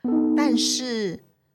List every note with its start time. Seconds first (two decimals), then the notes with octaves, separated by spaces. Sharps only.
0.04 B3
0.08 A4
0.12 D#4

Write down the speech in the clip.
：“但是，